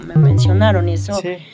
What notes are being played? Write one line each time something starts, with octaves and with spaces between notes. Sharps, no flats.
D#3
C#3
G2
B2
G2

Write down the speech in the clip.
me mencionaron y eso Sí.